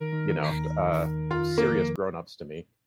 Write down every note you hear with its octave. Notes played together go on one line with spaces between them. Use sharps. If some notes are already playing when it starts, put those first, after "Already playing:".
Already playing: D#3 A#4
D#3
D#2
D#3
F2 F4
A#3
F3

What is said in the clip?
you know, uh, serious grown-ups to me.